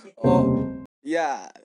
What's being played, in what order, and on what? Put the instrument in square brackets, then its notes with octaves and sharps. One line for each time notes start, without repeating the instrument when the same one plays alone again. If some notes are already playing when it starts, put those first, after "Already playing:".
[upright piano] F1 D#2 C#3 G3 C5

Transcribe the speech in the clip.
Oh, ya,